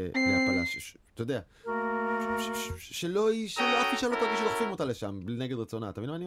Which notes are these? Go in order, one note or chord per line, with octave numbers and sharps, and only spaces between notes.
C4 C7
A3 A#3 F#4 A#4
C#4 F#4 A4 G5 A#5 D#6
C#4 E4 F#4 A4 A#4